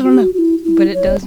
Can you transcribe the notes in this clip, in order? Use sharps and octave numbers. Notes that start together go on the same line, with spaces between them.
F#4
G4
F#4
F#4
E4
E4
C#5